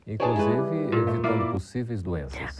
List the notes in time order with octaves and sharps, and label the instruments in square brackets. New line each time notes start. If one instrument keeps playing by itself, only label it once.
[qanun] G3 D#4 G#4 [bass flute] B4 [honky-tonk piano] C#5 G#5 A5
[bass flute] G#3 [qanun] E4 B4
[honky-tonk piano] E3 [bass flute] G3
[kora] A#2
[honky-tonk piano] A3
[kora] A#3 [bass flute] E4 [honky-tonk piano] D5 E5 D6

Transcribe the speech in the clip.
Inclusive evitando possíveis doenças.